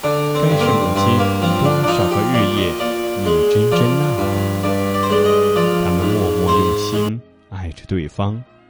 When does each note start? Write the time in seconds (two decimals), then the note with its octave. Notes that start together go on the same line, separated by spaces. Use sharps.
0.04 D3 D4
0.35 C4
0.50 G2
0.60 A#3
0.65 C4
0.96 G2 C4
1.19 A#3
1.42 F3 C4
1.65 D4
1.84 D4
1.87 F3 D#4
2.11 G4
2.34 A#2 D5
2.57 D#5
2.80 A#2 D5
3.25 G#3
3.72 F3 D5
4.18 G2
4.63 G2 D5
4.94 D5
5.03 C5
5.10 G#3 D5
5.25 D#5
5.56 F3 D5
6.02 G#2
6.48 G#2 C5
6.94 G#3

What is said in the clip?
该是母亲多少个日夜一针针纳的。他们默默用心爱着对方，